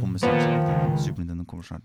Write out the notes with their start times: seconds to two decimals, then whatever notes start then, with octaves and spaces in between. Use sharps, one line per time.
0.23 A#2 D#3 F3 A#3 B3
0.68 C#2